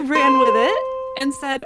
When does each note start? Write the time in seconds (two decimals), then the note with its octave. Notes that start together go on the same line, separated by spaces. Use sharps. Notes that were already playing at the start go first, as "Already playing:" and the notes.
0.15 C5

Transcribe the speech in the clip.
ran with it and said,